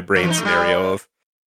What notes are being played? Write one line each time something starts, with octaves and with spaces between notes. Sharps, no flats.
F3
E3
D#4
A3
G3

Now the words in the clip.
brain scenario of,